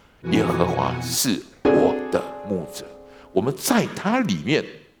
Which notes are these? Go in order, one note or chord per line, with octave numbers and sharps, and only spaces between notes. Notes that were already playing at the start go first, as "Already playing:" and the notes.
F2 B2 E3 F#4 F#5 G#5
C4 D4 F#4 G#4 A4 G#5